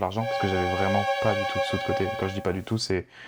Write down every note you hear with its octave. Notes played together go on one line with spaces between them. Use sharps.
C#5 G5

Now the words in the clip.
l'argent, parce que j'avais vraiment pas du tout de sous de côté. Quand je dis pas du tout, c'est,